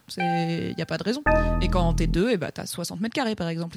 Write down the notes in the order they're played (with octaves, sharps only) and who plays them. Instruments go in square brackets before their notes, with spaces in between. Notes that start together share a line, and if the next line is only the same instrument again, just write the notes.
[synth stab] G5
[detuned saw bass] E1 [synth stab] D#4 A5 D#6